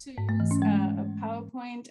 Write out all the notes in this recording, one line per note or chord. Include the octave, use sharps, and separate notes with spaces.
G#2
A3
E3
C#4
G#3